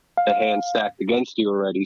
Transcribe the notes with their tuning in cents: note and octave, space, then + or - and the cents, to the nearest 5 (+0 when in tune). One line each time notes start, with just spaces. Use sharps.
F5 +15